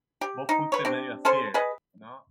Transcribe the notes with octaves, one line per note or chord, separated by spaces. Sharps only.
G4
D#4
B4 C#5
C4 D4 G4
C#4 A4 C5 C6
G#4 B4 D#5